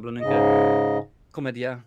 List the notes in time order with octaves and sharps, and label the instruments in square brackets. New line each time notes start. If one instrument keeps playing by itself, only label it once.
[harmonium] G#2 C#3 D#5